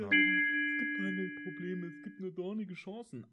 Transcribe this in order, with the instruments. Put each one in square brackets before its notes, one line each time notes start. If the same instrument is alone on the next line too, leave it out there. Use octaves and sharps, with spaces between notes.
[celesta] D4 G#6 C7 D7 F#7